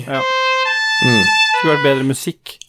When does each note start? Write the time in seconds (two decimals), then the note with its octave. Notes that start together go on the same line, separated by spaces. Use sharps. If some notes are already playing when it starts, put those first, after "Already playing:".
0.14 C5
0.66 A5
1.54 B4